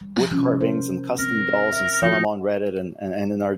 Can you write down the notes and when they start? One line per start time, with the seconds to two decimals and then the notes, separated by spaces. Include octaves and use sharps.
0.01 G3
0.31 C3 F3 C#4
0.61 A#4 C5
1.19 C4 A#4
1.72 E5
2.02 F3 D#4 F#4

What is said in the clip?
wood carvings and custom dolls and sell them on Reddit and, and, and in our